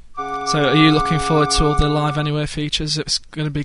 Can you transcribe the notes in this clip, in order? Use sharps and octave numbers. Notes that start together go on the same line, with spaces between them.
C#3 F#5 D6